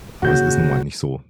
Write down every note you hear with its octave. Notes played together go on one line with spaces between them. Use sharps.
A#2 C#3 F#4 F#5 G6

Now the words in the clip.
aber es ist nun mal nicht so.